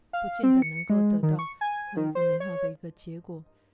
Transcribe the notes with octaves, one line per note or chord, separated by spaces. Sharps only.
F5
C4
C#7
G#3
D#3
C#6
G#5
D#3
C5
C#5